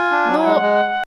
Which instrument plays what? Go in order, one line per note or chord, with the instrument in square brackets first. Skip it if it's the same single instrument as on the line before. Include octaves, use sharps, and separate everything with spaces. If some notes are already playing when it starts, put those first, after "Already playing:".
Already playing: [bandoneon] F4 [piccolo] G#5
[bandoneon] D4
F#3
[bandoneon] G#3 [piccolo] F#5
[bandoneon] G#3